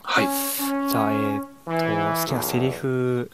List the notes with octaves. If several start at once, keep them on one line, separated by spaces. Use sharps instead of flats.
C#4
C#4
E3
B1 E2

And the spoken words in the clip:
はい。じゃあ、えーっと、好きなセリフ。